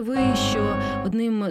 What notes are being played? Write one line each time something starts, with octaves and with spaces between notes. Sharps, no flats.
G1 G#2 C4 C#5 F#5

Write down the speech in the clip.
ви, що одним